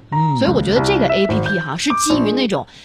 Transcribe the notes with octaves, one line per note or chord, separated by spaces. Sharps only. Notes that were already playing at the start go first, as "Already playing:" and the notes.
A#5
C#2
C2
E5
G#1
G6
D6
A#1
G#3